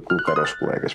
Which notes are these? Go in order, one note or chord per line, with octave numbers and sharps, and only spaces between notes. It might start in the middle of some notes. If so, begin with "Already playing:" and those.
F6
F#6
C6
D#6
A6